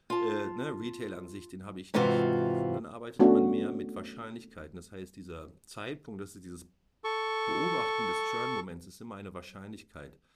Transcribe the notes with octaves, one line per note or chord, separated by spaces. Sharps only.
F4 A5
G#2 C3 E3 F4 F#4
A3 B3 C#4 D4 F#4
A4 C#6